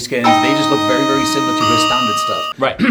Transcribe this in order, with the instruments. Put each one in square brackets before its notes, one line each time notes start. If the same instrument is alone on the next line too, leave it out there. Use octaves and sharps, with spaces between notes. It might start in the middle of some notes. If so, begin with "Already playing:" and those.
[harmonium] D#4 [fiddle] D#5 [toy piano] G5 B5 E6
[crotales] D6 D#6 F#7